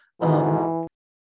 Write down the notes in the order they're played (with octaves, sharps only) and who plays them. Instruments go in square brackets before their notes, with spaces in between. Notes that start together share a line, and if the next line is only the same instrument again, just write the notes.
[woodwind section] F2 G#2 B2 [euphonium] E3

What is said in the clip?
ähm,